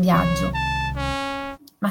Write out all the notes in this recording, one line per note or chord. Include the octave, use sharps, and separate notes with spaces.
C2 D#3 C4 C#5
A5
C#4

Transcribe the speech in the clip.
viaggio, ma